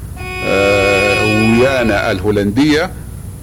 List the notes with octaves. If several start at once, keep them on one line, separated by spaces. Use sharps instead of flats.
F#4 D#7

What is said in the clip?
آه، غيانا الهولندية.